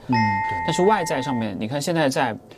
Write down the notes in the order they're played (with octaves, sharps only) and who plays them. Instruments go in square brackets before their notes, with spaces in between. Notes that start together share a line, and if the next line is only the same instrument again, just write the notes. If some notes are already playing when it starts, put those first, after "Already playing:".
[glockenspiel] A5 A#6 C7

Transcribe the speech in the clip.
嗯，对。但是外在上面，你看现在在